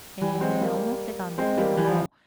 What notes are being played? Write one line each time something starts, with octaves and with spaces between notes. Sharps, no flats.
E3 G3
G#3 C4
G3 A#3
G#3 C4
G3 A#3
E3 G3
F3